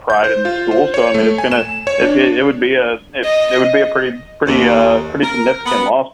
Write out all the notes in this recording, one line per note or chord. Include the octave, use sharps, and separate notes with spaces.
G6
C5
F4
C5
C#5
A3
G#5
E7
C#5
D4
D#5
D#2
A#4
B3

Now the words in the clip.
pride in the school. So I mean, it's gonna it's, it would be a it, it would be a pretty pretty uh, pretty significant loss.